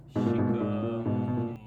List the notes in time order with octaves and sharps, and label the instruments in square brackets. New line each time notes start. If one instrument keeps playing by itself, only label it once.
[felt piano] G#2 B2
A#2
G#2 B2
A#2
G#2
A#2
G#2 B2
B2
A#2